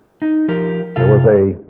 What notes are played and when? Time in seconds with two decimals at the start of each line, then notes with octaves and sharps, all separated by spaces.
0.22 D#4
0.48 F3 G4 A#4
0.96 C3 F4 A4 F5